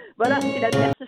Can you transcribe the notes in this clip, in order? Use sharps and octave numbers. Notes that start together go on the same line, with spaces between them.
C#4
C#5
C#3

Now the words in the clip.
Voilà, c'est la merci